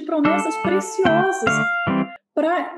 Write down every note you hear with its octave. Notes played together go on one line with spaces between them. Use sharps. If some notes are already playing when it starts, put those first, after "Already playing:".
G3 D4 A4
G3 D4
D3 A3 C4 G5
D3 A3 C4 F5
E3 G3 C4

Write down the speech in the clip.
promessas preciosas para